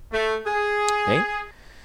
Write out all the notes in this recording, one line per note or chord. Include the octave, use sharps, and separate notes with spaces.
A3
G#4